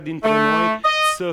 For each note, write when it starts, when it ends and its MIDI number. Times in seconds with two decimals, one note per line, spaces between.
0.23 0.74 57
0.84 1.10 75